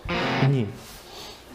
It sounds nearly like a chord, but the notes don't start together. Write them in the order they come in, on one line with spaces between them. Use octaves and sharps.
F3 A#3 F#3 C3 A3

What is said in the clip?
Ні.